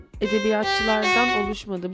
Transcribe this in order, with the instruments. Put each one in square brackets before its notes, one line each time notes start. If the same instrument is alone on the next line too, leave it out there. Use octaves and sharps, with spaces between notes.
[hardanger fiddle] C5
G4
F#4